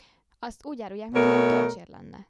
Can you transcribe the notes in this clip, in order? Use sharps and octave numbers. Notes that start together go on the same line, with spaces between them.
B2 A3 A#4 C#5